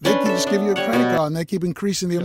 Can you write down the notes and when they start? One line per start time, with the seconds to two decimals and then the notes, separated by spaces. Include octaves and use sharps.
0.05 C#4 D4 B4 C6
0.26 A4 E5
0.47 B3 D4
0.76 G3 C#5 F#5
0.93 B2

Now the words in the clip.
they give just give you a credit card and they keep increasing the yep.